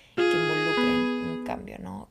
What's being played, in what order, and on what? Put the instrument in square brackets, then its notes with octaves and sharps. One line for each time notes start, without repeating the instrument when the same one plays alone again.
[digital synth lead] F4 [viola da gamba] G#4
[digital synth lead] B3